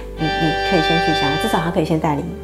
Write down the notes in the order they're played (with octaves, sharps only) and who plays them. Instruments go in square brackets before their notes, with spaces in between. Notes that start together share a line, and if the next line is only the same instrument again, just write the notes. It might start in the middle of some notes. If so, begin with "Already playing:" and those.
[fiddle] G4 D5